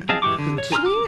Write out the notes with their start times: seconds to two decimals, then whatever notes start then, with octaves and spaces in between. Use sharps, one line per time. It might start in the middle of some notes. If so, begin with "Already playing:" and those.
0.09 C4 G#4 D#5 F5 A5
0.22 E3 G#3 G4 C#6 D6
0.39 D3
0.58 C#5
0.72 G#5 A#5 C6 D#6 F6
0.86 D6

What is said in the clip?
Should we?